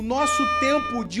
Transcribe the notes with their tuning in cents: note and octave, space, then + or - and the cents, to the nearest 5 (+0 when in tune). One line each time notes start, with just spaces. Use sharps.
D5 +45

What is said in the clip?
nosso tempo de